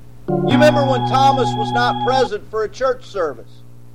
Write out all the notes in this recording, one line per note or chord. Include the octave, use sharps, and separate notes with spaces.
D3 F#3 F4
B2 G#5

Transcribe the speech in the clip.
You remember when Thomas was not present for a church service?